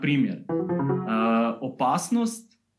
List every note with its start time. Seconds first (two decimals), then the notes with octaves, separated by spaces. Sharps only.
0.49 E3
0.59 F#3
0.69 F3
0.79 C#3
0.89 F#3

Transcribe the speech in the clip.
primjer, e, opasnost,